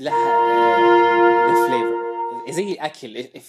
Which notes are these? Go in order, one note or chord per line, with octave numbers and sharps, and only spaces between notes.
F4 A#4 A#5